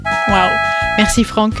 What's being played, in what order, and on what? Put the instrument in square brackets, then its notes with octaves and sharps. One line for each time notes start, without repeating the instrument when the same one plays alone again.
[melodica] E5 G#5